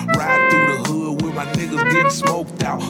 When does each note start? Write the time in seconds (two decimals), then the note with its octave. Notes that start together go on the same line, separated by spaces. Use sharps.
0.09 E5
0.28 C5
1.77 A#4
1.85 B4
1.94 C5
2.04 C#5
2.23 C#5